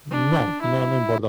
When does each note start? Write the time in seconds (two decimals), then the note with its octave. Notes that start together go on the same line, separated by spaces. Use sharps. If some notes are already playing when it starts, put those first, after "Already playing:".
0.12 D4
0.62 E4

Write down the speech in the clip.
No, no, no importa.